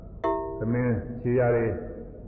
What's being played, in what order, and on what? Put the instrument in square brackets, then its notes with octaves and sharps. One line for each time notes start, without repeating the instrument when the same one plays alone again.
[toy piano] E4 G4 A#4 E5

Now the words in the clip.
သမင်းခြေရည်